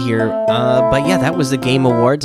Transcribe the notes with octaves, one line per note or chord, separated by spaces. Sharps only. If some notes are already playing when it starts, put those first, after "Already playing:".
Already playing: C4
A3
A3
E4
C4
C4
F3
E4